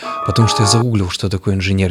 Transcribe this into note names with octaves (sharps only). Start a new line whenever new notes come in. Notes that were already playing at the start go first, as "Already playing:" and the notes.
E5 C#6 D#6
D5
D4 G#4 G#5 A#5
F4 F5 C#6 D6